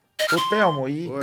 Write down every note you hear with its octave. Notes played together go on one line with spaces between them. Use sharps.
D#5
F6
C6